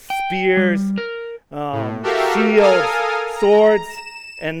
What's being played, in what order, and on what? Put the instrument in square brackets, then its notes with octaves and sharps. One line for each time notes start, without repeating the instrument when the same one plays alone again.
[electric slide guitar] G5
G3
A#4
[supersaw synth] A2
F#4 G4 A4 A#4 E5 F5
A4 A#4 F5 G#5 D#6 F6
A#5
E7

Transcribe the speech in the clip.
spears, um, shields, swords. And